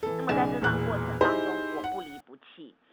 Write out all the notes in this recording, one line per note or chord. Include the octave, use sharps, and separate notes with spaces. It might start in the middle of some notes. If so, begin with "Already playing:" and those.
E3 A4
B1 C#3 D5 G#5 E7
E1 E2 A#2 F#6
D#4 E4 G4 G#4 C5
F#5